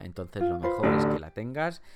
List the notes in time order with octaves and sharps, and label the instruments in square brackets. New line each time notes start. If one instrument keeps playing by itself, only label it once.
[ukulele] F4
F4 B4 C5
[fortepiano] A1 D2 [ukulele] D4 A4 A5